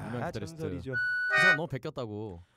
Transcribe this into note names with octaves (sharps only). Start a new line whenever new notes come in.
F#6
G4 D#5 F#5